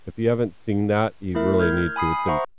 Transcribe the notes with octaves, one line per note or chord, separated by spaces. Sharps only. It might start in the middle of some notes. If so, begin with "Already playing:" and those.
A3 E4 A#4 E5
F6 G6 G#6
G#5 B5 D#6 C7
C5 E5 F#5 A#5 C#6 D#6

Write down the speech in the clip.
If you haven't seen that, you really need to. It's a